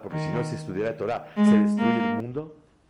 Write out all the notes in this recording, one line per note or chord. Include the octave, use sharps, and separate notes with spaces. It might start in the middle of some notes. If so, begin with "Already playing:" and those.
D#3
G#3
A#3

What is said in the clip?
porque si no se estudiara Torah se destruye el mundo,